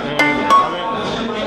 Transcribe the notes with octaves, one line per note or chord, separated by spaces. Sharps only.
D4
C#6